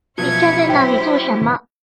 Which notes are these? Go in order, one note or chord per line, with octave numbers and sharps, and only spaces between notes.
B2 F3 F#3 C#4 E4 G4 G#6 C#7
F#3 C5 G5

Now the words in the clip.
你站在那里做什么？